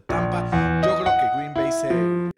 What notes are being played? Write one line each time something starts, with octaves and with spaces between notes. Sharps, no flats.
A#1
E2
D#5
F#5
E4
F3